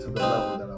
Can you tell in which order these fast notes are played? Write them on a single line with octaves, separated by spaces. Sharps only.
B4 C4 D#4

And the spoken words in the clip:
to the level that I